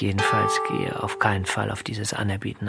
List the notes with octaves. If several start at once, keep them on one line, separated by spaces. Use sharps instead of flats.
G4 A4 G#5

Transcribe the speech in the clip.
jedenfalls gehe auf keinen Fall auf dieses Anerbieten